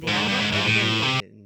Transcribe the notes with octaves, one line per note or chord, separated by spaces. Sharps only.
G#2
G2
G#2
G#2
A2
C3